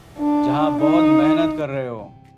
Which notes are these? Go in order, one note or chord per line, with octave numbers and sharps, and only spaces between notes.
D4
D#4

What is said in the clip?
जहाँ बहुत मेहनत कर रहे हो,